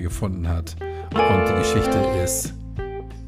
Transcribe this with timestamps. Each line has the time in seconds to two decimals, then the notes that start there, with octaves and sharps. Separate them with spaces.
1.16 A3 B3 F4 A4 A#4 D5 G#5
1.83 C4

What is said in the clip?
gefunden hat. Und die Geschichte ist,